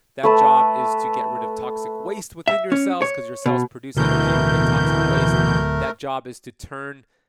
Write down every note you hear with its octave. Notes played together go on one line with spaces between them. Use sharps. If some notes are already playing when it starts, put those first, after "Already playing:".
A3 B4 A5
E5
C#4
C#5
B2
D1 B2 D3 E3 A3 A#4 G6